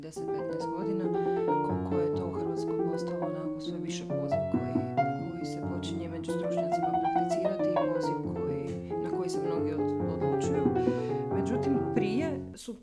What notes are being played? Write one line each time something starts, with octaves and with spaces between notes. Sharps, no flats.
E3 G4
G4
E3 C5
B4
E3 A#4
E3 A4
F3 G#4
G4
F3 G4
A4
D3 A#4
F#2
D3 A4
F#2
E3 G#4
G4
E3 G#4
A4
F3 G4
B4
F3
C5
D#3 C#5
D#3
F3
F3
C#3 D5
F#2 E5
B2
B2
C#3 F5
E2
D3
F#2
E3
E3
F3 B4
D5
F3
E5
E3 F5
F#5
E3 F#5
G5
F3 F#5
E5
F3
D#5
D#3 D5
C#5
D#3 C5
B4
D3 A#4
F2
A4
C#3
F2
E3 G#4
E3 F#4
D3 G4
G#4
G2 A4
D3 G#4
F2
C#3 G#4
G4
F2 A4
G#4
B2 G4
F#4
B2 B4
A4
C#3 G#4
F#2 G4
C#3 G#4
G4
E2 G4
G4
C#3 F#4
F#2